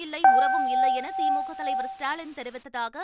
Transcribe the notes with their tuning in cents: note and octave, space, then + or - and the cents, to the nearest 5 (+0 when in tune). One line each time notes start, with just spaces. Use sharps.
G5 -25